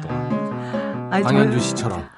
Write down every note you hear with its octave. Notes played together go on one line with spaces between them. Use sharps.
B2
G#3 C#4
B2
G#3 C#4
B2
G#3 C#4
C#2
C3 E3 G3
C#2